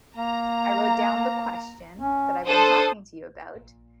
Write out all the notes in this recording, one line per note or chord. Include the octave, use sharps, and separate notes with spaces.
A#3 A#5
C#4
D4 A4 C5 D#6